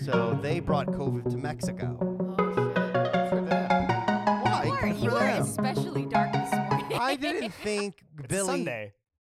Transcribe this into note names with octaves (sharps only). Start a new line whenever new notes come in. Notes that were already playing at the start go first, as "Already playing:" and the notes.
Already playing: C#3
F#3 A#4 C#5
C#3
C#3
F#3
F#3
B2
B2
B2
F#3
B2
F#3
F#3
F#3 G#4 B4
B2 G#4 B4
F#3 B4 D#5
B2 C#5 F5
D#5
F#3 C#5 F5
F#3
F#3 F5 G#5
F#3 F5 G#5
A#2 F#5 A#5
G#3 F#5 A#5
G#3 G#5 B5
A#2 F#5 A#5
A#2
G#3
A#2
G#3
C#3
G#3
C#3
C#3
G#3 F5 G#5
C#3 F#5 A#5
G#3 F#5 A#5
C#3 G#5 B5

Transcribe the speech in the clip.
So they Mm. brought COVID to Mexico. Oh, shit. Good for them. Why? You are, Good for you are especially dark this morning. I didn't think It's Billy Sunday.